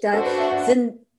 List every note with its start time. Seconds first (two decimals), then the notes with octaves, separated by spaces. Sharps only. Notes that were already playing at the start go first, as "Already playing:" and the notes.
0.14 D4 F#4 A4 C5
0.25 B4
0.38 E5
0.50 F#5